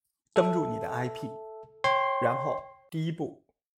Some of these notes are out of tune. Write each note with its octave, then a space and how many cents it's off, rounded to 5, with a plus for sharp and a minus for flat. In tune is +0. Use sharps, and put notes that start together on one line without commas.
A4 -5 E5 +0
C#5 -30 G5 +0 C6 +0